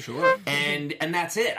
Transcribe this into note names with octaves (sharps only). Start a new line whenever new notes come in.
C5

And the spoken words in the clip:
Sure. And and that's it.